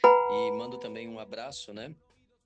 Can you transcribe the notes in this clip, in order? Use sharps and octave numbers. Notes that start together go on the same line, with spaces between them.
B4 F#5 G#5 A#5 B5